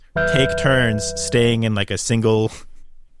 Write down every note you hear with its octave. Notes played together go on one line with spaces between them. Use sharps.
D#2 F#3 B4 E5 F6 G6